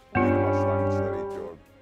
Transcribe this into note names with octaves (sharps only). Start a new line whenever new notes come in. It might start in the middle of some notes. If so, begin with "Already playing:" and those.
G2 G3 B3 C#4 D4 F4